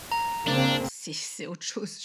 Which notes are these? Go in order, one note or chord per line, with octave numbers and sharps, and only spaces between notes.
A#5
C#3 A#3 C4 D4